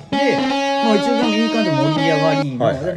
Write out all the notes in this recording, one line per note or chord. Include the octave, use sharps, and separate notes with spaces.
C#4
C4
C#4
D#4
C#4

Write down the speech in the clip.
でまあうちがもういい感じで盛り上がりのはいはい。